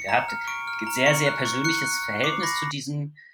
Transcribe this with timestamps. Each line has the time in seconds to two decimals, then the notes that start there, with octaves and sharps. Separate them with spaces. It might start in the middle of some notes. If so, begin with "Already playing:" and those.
Already playing: C#7
0.09 A#5
0.28 F6
0.47 C#6 D7
0.67 F6
0.87 A#5
1.06 C#6 C#7
1.26 F#6
1.45 C#6
1.64 F#6 C#7
1.85 F#6
2.03 F#6
2.24 D6 C7
2.43 B5 A#6